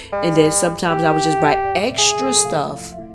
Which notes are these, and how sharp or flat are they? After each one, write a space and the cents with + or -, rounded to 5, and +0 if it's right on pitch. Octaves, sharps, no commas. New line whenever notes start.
G3 +40
G4 -5
G#4 +0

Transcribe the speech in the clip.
And then sometimes I would just buy extra stuff